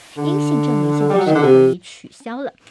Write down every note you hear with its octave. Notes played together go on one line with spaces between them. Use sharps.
D3
G3
F#3
D#3
D3
C3